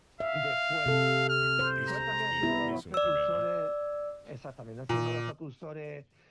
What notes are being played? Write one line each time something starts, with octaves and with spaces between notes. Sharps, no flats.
E5 F5
C3 A4
F6
C5
A#5
B3 E4
D5 E6
A#2